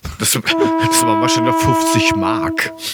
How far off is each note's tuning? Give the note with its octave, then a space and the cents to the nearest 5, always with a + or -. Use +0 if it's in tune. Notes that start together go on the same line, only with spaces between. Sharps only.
E4 -20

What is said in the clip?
Das, das waren wahrscheinlich 50 Mark.